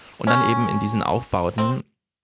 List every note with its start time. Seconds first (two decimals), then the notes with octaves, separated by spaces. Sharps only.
0.27 C#4
1.58 C4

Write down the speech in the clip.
und dann eben in diesen Aufbauten